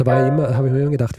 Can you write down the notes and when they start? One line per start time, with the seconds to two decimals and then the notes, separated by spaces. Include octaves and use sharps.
0.09 F#4 A#4 C5 C#5 D#5 F5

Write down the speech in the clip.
dabei immer, habe ich mir immer gedacht,